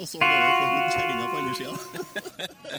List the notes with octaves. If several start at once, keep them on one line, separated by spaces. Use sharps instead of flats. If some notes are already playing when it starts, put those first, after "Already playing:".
F4 F#4